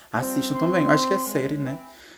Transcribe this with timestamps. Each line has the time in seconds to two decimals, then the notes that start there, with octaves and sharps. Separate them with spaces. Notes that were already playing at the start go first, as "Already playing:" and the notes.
0.21 C3 F3 G3 C4
0.55 C6
1.25 C#2 C#3 G#3
1.64 E3 C4